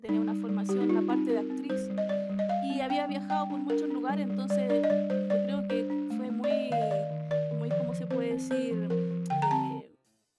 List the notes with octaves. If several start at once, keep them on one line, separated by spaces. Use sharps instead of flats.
G3 D#4
G3
G3
G3 G4
D#4
G3 F4
C4 D#4
C4 A#4
C4
G3 C5
G3
D#5
G3 D5
G3
D#5
G3 F5
C4
D4 G5
G3
G3 G5
D4
D4 A#4
D4
G3
G3
G3 D5
D4 D5
D#5
G3 D5
G3 C5
G3 D5
G3
D4 C5
D4
A3
A3
D5
A3 D#5
D#3 F5
D#5
D#3 D5
D#3
D#3 D5
D#3
F3 D5
F3
C4 C5
C4
C4 C5
F3
F3 A#4
F3
D3 G5
A#5
C4 A5